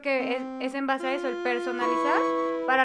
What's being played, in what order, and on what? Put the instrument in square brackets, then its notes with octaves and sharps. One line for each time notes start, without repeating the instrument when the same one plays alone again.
[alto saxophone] C4
F4
[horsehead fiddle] E4 [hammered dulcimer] B4 [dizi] C#6